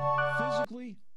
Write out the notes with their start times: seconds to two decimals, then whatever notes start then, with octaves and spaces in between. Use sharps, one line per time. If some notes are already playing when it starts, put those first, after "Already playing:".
Already playing: C#3 D5 F#5 A5 C#6
0.18 D6 F#6